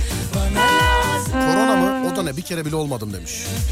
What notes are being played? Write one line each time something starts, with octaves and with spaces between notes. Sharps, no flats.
B4
C4